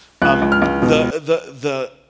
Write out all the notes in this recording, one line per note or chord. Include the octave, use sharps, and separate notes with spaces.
C#2 F#6
C#2
F6
C#2
B2